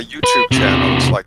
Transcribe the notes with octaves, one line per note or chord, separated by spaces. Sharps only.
B4
E2 C3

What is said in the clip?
YouTube channels, like